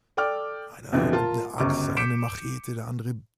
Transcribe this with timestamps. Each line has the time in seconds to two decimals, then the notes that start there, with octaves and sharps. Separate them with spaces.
0.17 A4 D5 G5 D6 F6
0.92 C2 F2 B2 D3 E3 F3
1.13 F4 A#4 A5
1.58 G1 C#2 F#2 C#6 D6
1.97 D6 G6 B6 C#7 D7 E7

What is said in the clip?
einer nimmt eine Axt, einer eine Machete, der andere